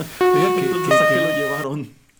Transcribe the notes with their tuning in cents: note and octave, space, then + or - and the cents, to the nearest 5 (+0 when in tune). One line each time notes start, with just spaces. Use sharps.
F#4 -25
D#5 -25